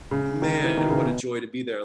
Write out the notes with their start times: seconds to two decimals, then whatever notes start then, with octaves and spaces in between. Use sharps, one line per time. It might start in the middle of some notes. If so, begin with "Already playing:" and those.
0.11 C#3
0.42 D#3
0.64 E3
0.78 D#3
0.90 C#3
1.03 B2